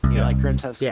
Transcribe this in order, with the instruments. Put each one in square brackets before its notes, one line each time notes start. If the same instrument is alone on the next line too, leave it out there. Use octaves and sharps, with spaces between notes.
[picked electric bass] C2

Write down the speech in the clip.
You know, Yeah. like Chris, Hems- Yeah.